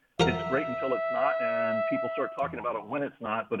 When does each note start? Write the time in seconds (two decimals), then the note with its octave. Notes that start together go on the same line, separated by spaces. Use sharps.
0.20 F3 A#4 E5 F#5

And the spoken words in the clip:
it's great until it's not, and people start talking about it when it's not, but